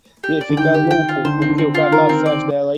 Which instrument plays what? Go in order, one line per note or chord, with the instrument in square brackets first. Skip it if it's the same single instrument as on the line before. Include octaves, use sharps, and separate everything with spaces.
[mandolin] G4
D5
[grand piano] D3
[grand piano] D#3 [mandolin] G5
[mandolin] G4
G5
F4
[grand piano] D3 [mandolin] C5
[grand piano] D#3 [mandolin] C4
[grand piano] D3
[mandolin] C4
F4
[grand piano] D#3 [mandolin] A#4
[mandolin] C4
D5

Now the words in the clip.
E ele fica louco, porque o cara tá atrás dela.